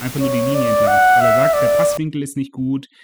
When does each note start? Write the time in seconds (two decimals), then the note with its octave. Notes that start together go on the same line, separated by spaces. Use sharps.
0.21 C#5
0.54 D5
0.88 F#5
1.21 E5
1.54 D5